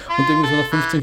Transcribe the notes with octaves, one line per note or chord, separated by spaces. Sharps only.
F4
A4
E3